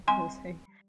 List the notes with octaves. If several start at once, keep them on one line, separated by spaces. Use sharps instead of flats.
G3 C4 G#5 C6